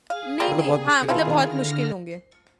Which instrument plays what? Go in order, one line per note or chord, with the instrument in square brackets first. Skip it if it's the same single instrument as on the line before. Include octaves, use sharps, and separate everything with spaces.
[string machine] G#4 [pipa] F5
[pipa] G3 A#3 C4
[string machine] D#3 G#4 [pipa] E3 A3 F4
[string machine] D3 F6 A#6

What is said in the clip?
नहीं मतलब नहीं हाँ मतलब बहुत मुश्किल होंगे।